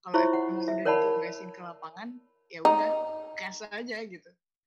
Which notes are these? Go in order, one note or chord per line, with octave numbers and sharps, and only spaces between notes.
E4 F4 C5 C#5 E5 C#6
F#5
E5
A#4 C#5 D5 F#5 A5 B5
D#4